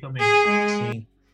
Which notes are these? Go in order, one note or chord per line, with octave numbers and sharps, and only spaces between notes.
G#4
G#3